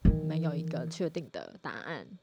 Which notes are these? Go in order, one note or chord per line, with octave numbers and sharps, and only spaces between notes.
D#3 E3